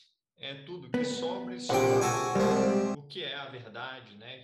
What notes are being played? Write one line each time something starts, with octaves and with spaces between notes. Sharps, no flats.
B3
A#1 C3 D5 F#5 G5
F#4 A4 G#5
C2 F3 G3 G#3
C3